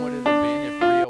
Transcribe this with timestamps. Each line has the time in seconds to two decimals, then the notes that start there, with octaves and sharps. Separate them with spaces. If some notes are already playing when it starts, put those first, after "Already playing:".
Already playing: B3
0.26 D4
0.81 F4